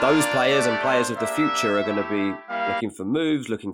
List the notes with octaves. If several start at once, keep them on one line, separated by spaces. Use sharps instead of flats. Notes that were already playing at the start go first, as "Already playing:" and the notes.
Already playing: A#3 D4 F4
D5
A3 D4 G4
C5
A#3 D4 G4 E5
A3 E4 G4
G3 A#3 E4 F5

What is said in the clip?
those players and players of the future are going to be looking for moves, looking